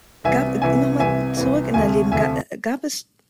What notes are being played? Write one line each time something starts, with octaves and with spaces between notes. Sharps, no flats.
C2 C3 E3 E5 G#5
C2 C3 E3 E5 G#5
C2 C3 E3 E5 G#5
C2 C3 E3
D2 C3 F3 E5 G#5
D2 C3 F3 E5 G#5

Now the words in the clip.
gab, nochmal zurück in dein Leben, gab, gab es